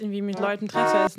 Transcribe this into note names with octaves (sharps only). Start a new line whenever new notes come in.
F#3 A3
D#3 D#4 F#4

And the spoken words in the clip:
irgendwie mit Leuten treffe, ist